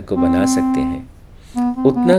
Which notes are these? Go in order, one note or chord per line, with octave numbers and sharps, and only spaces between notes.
C4
B3
C4
B3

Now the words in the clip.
को बना सकते हैं, उतना